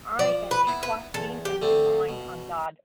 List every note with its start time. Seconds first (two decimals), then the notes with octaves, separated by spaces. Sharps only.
0.19 F3 D5
0.51 B4
0.67 B3 E4
0.83 B4
1.14 E2 A4
1.45 G4
1.62 D3 A3 C4
2.09 B2